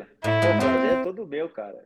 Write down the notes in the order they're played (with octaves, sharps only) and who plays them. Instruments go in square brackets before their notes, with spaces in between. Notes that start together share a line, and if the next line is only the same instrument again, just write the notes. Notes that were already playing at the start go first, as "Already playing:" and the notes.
[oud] A2 [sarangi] E4
[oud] G#2 G#3
[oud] F2 F3 [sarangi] C4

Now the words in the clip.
Irmão. Pô, prazer é todo meu, cara.